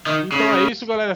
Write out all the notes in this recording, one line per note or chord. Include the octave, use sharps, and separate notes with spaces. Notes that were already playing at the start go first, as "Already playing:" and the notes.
D#3
C#3